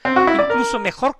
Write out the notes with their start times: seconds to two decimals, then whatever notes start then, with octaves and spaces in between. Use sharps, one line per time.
0.05 C4
0.16 F#4
0.27 E4
0.39 D5
0.50 A#4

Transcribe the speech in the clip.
incluso mejor